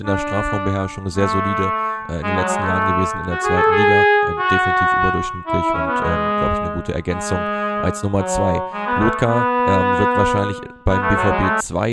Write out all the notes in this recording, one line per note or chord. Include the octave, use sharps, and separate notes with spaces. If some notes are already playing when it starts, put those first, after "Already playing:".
D4
A3
G#3
F#3
G#3
A3
F#4
G#4
A4
G#4
F#4
E4
E4
C#4
B3
G#3
G#3
F#3
G#3
B3
A3
B3
B3
A3
F#3
G#3
A3